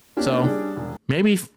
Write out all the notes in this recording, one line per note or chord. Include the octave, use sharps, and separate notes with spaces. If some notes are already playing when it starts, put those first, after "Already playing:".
A#3 C#4 D4 G4
G3 D4 G#4
E1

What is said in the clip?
So maybe